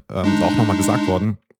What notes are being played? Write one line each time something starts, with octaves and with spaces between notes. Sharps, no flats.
G#3 D4 D#4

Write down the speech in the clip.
ähm, auch nochmal gesagt worden,